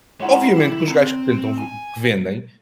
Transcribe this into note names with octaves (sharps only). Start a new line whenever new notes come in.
G#3 E4 C#5 F#5
E4 G4
C4 A#5
G#5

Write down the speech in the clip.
obviamente que os gajos que tentam, que vendem,